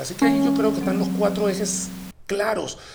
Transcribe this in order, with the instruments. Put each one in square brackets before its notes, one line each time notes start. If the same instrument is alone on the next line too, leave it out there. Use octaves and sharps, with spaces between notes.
[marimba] E3 G#3 [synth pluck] C#4
[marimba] F#3 C4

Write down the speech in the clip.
Así que ahí yo creo que están los cuatro ejes claros